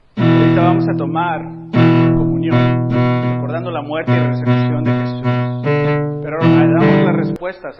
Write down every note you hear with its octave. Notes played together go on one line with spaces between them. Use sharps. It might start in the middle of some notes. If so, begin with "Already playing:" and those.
B2 E3
B2 E3
B2
B2
B2
B2
B2
B2
D3
B2 E3
D3 G3